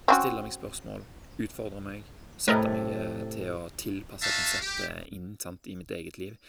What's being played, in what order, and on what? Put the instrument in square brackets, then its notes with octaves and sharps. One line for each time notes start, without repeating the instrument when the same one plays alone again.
[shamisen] C4 C#4 F#4
[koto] A2 C3 [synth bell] A3 [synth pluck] A#4 B4 D#5
[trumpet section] D#4 F#4 E5 F5 A5
G4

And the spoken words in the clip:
Stille meg spørsmål, utfordre meg, sette meg eh, til å tilpasse konseptet inn sant, i mitt eget liv.